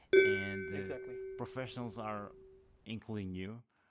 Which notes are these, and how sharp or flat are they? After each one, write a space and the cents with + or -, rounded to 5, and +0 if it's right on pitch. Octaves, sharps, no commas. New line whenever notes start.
G4 -45